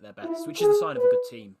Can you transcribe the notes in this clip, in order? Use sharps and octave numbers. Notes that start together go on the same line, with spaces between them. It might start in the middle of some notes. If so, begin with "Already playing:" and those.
E4
G#4
B4